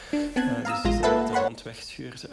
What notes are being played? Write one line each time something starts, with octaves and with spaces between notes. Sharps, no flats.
D4
B3 C4 A5 F#6 G#6
F5 A#5 D#6 E6
A1 G#3 F4 A#6
A#3 A4 B4 E5 F#5 A5
C#5 F#5 B5 C6